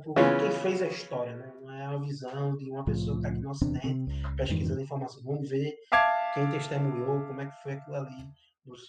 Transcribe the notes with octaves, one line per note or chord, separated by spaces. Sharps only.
C#3 E3 B3 C#4 F4
C2 A2 F3
D1 E2 C3 D4
C3 C4
C#2
F2 G#2 D#3 E3
E5 F5 A5 D6 G#6 C7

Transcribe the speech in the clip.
por quem fez a história. Né? Não é a visão de uma pessoa que está aqui no Ocidente pesquisando informação. Vamos ver quem testemunhou, como é que foi aquilo ali, nos